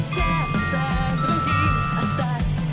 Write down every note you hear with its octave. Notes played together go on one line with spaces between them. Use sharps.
D6 C7 D#7
F6 A#6
E6
D6 D#6 F6 A#6 E7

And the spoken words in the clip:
сердце другим. Оставь